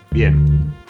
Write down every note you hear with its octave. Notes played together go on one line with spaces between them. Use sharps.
D2